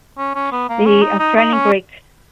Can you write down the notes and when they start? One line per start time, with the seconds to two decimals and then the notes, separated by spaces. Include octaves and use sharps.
0.18 C#4
0.35 C#4
0.52 B3
0.69 A#3
0.86 C#4
1.02 D#4
1.19 D#4
1.37 D#4
1.53 C#4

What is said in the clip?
the Australian Greek,